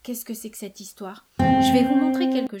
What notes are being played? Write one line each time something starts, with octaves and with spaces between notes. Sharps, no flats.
C4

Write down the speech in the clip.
Qu'est-ce que c'est que cette histoire? Je vais vous montrer quelque